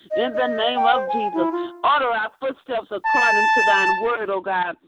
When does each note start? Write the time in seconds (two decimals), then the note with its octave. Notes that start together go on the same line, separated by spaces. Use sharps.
0.11 D#5
0.34 D#5
0.76 G5
0.94 C5
1.08 G#5
1.34 E4
1.52 F4
3.07 A5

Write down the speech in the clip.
In the name of Jesus. Order our footsteps according to thine word, oh God.